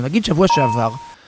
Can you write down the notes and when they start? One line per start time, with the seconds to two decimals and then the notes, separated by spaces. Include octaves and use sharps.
0.50 A#5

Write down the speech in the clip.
נגיד שבוע שעבר,